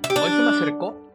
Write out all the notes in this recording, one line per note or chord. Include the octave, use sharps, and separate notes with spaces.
E5
G4
D4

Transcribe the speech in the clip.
hoy se me acercó